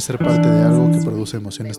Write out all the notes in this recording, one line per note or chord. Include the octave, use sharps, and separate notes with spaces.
E3 D4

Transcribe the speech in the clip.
ser parte de algo que produce emociones